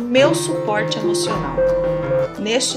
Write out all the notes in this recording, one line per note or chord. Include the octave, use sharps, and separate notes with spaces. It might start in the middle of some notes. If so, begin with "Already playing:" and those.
C#3
D#3 F4
C5
D#3 C5
F4
F3
D#3 C#6
C5
D#3 C5
C#3
C5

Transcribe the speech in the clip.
meu suporte emocional. Neste